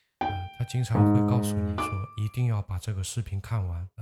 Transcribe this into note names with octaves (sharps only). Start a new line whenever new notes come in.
G5
G#2
D6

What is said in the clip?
啊，他经常会告诉你说，一定要把这个视频看完。